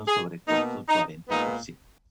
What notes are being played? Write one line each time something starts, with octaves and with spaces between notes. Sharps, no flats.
G#4
B2 A#3 D#4
D#4
A#2 G#3 B3 D#4